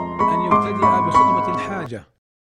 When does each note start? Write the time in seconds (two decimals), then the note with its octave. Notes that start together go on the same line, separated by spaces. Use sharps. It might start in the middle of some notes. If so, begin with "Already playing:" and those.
Already playing: F2 G#3 A#5 C6
0.19 G#3 B5 C#6
0.51 G#2 C6 D6
0.82 G#2 B5 C#6
1.14 B5 C#6